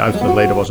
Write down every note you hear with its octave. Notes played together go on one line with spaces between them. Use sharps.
B3
G#3
B3
F#4